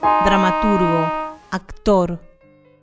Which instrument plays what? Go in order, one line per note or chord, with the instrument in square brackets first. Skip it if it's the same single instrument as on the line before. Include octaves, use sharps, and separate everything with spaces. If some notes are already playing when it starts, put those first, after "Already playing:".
[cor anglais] D#4 [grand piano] G#5 C6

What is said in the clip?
dramaturgo, actor,